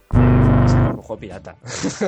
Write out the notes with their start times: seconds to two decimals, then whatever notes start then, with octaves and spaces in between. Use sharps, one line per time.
0.13 G1 B2